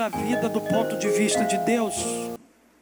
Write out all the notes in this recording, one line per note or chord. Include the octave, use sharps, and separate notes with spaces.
G#2 D#3 C4 G#4 G#5
D#5
D#5
D#3 C4 F4 C5
G#4
D#5
C3 G#3 C4 F5
A#2 F3 A#3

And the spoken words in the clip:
a vida do ponto de vista de Deus,